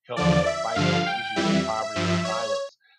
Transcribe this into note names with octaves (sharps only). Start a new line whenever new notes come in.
E2 D3 F3 D5
E5
G2 D3 F3 F5
G5
F2 E3 G3 E5
G2 F3
C#5